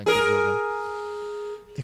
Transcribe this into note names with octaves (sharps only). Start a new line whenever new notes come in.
G#4 A#4